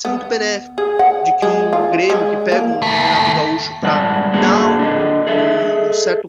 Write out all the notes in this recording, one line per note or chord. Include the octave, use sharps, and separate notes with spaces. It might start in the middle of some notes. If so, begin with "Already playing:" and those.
B3
G#4
F#5
G#3
F4
G#3
A#3
D#2 A3
G#2 G3 D5 F#5 A5
A#3 D4 F#4 G#4 F#5 A5
D4 A4 D#5
G#4 A4 D#5 E5